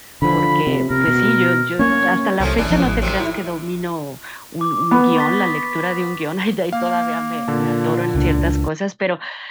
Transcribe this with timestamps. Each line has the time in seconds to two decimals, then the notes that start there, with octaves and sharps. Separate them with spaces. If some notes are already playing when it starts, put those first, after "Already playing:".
0.22 D3 F3 B5
0.67 C3
0.91 C3 A#4
1.08 B2
1.79 A#3 C#4 C#5
2.40 C2 F3 A3 C#4
2.58 G#1 B2 E3 D4
2.71 F3
2.84 A1
3.02 A2 C3 F#3
3.20 E4
4.61 D6
4.91 B3
5.16 C#6 A6 B6
6.73 A#3 F5
7.48 A#2 D3 A5
8.14 C#2 C#4 D4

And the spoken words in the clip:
porque pues sí, yo, yo hasta la fecha no te creas que domino un, un guion, la lectura de un guion, ahí, ahí todavía me, me, atoro en ciertas cosas, pero